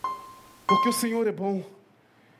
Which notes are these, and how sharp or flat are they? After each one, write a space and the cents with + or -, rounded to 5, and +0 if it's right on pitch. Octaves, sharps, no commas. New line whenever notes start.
C6 +0
C6 +20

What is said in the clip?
Porque o Senhor é bom.